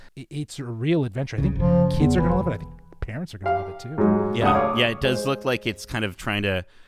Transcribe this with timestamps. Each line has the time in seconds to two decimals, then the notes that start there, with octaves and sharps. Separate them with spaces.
1.38 C2 C#3
1.55 F#1 C#3 F3
1.97 E2 C#3 B3
2.17 E1 C#2 E3
3.44 G4 F5
3.98 G#2 F#3 G#3
4.42 C#2 A3 D4 F#5 D#6
4.55 C#5 F5 D6
5.03 G#3 C5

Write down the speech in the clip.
it's a real adventure. I think kids are gonna love it. I think parents are gonna love it too. Yeah, yeah, it does look like it's kind of trying to